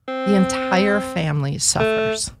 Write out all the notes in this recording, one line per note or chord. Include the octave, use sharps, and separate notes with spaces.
C4
A3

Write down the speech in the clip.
the entire family suffers.